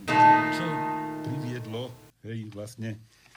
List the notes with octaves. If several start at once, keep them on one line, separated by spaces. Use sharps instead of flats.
A#2 D#3 A3 D#4